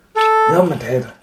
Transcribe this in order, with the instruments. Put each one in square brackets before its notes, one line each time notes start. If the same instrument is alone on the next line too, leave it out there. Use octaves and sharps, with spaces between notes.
[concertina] A4